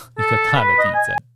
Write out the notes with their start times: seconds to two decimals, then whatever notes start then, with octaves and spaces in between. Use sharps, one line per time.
0.19 A4
0.56 B4
0.78 D#5
0.94 G#5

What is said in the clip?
一个大的地震？